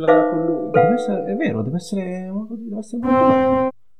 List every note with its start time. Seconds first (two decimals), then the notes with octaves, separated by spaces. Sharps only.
0.08 D#4 B4 C5 E5 F5 D6
0.74 A4 B4 F5 F#5
3.05 C4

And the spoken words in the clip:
lavorare con lui. Deve essere, è vero deve essere, deve essere molto bello